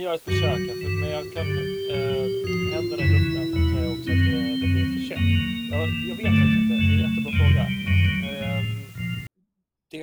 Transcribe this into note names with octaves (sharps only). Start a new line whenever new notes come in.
G2 D#3 F#3 F#4
G2 E3
G2 D3 F#3 G4
A#2 F#3
G#2 F3 F#4
F4
F#2 C#3 E3 E4
E2 B2 F#3
F#2 D#3 F#3 C4
F#2 D#3 F#3
F#2 D#3 F#3 A#3
G2 E3
G2 D3 F#3 A3
F#2 C#3 F#3
G#3
F2 C3 D#3 F#3 G3
F#2 D#3 F#3 G3
G3
G#3
A2 F3
A#2 F3